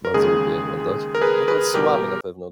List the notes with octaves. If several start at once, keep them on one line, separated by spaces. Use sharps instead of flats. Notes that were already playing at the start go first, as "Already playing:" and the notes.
A#4
D#2 C#3 G#3 G#4
A#4
G#4 B4
G#4 B4
E2 B2 G3 G4 A#4
G4